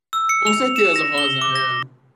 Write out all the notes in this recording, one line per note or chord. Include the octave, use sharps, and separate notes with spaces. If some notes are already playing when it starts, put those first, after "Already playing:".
E6
C#7
F7
E7
A#6
G7
D6
A#6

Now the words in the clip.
Com certeza, Rosa. É,